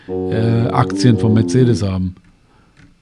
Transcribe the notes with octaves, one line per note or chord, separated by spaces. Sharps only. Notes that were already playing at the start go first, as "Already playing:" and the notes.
F#2
F#2
G2
F#2
F2
E2